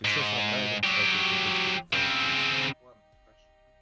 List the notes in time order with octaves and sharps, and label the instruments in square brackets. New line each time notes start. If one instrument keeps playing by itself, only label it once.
[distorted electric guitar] G#2
F#3 G4
C#3 C4